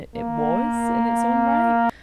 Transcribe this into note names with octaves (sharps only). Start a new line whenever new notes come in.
A#3